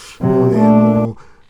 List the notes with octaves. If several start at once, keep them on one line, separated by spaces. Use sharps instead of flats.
C3 F#3
A3 D4